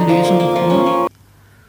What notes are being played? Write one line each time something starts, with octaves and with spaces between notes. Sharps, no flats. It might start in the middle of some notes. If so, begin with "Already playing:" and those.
Already playing: D3 D#4
F3
A#3
A#3
F3
C#4
F3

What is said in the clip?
Lösung gekommen.